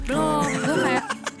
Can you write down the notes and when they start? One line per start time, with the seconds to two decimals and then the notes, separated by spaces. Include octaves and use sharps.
0.14 D#3 A3 C4
0.73 B2 F#3 C4 E4